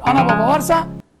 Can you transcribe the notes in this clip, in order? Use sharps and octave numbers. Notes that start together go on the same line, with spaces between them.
C#3
F3
G#3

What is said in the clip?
Ana baba varsa